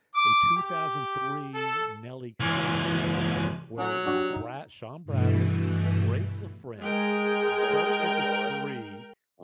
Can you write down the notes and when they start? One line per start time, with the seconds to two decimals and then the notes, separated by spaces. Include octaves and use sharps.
0.13 D6
0.56 G4
1.53 A4
2.40 C#2 E3
3.78 F#3 C#4 C#5
4.06 D4 F#4 G4
4.33 D#4
5.05 G2 B2 E3 A3
6.81 G#3 A#4 G5